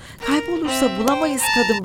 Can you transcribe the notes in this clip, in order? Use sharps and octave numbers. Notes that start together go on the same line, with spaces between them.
A#4
C4 E5
C5 G5
A5 A#5